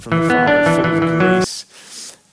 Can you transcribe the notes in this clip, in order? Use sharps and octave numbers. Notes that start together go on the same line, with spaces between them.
E3
B3
D4
E3
E3
E3
F#3